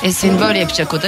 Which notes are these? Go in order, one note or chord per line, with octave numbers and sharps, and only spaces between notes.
G#3
A#3
F#3
D3
E4